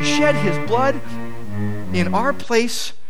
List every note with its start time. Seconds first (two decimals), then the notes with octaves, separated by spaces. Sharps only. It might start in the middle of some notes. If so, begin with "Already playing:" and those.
Already playing: D3 D4
0.69 A#2 A#3
1.08 A#2 A#3
1.49 G#2 G#3
1.89 F#2 F#3